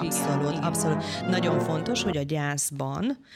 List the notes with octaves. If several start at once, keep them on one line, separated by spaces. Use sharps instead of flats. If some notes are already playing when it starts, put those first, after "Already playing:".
Already playing: C#3 F#3 A#3 D4
G#5
G2 E3 G#3 G#5
G5
A#2 F#3 A3 C4 F5
F2 D3 F#3 A#3 F#5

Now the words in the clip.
Abszolút, igen, abszolút. Nagyon fontos, hogy a gyászban,